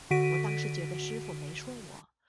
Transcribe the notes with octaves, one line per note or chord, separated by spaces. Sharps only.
D3 F#4 B6 D7 D#7